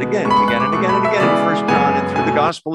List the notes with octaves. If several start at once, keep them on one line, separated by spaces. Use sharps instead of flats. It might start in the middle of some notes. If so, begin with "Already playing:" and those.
Already playing: B2 G#3 B3
C#3 G#3 B3 C#6
B5
C#6
F#6
D6
B2 A3 C#6
B5
E5
C#3 E3 G#3 B3 D5
F#2 C#3 G#3 B3 G#5
B2 A3 G#5